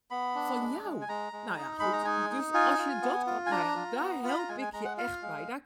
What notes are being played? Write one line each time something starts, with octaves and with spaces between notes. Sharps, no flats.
B3 B5
D4
G#3
G#3
G#5
G#3 A#5
G#3
D#4
G#3 B5
A#5
D#4 G#5
D#4
F4 G#5
F4
B3
F4
G#5
D4 A#5
F4
B3
F4 B5
A#5
G#3 G#5
G#5
G#3 A#5
F#5
F4 F5
G#3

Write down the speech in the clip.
van jou. Nou ja, goed. Dus als je dat kan, nou ja, daar help ik je echt bij. Daar